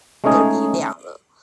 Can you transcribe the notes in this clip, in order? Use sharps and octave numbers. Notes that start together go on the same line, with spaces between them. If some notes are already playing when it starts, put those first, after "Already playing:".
G#3 A3 C#4 D#4 G#4